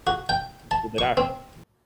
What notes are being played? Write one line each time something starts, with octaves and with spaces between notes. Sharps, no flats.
F#4
G5
A5
C#6
C4